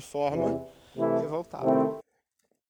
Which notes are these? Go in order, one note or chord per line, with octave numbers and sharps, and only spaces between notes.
E2 C3 E3
C3 E3 A3 E4
C3 D#3 A3 C4 E4